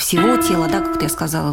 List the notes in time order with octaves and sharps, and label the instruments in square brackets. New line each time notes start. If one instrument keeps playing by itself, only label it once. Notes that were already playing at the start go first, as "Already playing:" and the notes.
[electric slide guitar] E4 F4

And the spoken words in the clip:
всего тела, да, как я сказала,